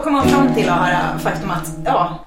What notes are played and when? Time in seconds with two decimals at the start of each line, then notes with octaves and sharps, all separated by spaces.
0.20 D#3 E3 B3 D4 F#4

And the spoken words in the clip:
kom man fram till det här faktum att ja,